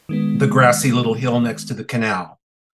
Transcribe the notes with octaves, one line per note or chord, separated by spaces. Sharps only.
D#3 G#3 B3